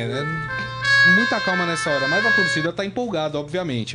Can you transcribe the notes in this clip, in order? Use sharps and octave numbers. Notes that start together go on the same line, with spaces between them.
A4
C5
C#5
C5
A4
C5
C#5